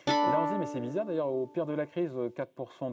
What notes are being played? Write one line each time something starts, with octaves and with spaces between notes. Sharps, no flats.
D4 A4 B5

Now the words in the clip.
Et là, on se dit, mais c'est bizarre, d'ailleurs, au pire de la crise, 4%